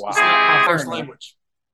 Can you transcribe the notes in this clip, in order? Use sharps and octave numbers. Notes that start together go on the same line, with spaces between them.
G#3 C4 E4 G4 G#4